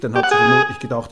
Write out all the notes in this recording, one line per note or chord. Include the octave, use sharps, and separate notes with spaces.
G4
F#5
G#4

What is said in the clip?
Dann hat sie vermutlich gedacht,